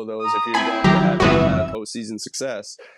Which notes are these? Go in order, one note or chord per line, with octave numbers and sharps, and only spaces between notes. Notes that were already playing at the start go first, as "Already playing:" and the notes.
A#5 D#6
C4 E4 G#5 B5
D#3 F3 F#3 G4 A#5
F#1 F2 G#2 E3 B3 F#4 E5